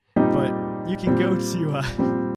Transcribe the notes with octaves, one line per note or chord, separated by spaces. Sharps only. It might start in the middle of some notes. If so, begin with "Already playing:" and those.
A#2 G3 C4 D#4
A#2 G3 C4
A#2 G3 C4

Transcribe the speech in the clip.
But you can go to uh